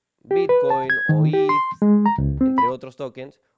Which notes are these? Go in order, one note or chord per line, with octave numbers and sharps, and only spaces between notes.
G4
B4
A5
G#6
D#3
G4
C6
G#3
A#5
C#2
C4
B5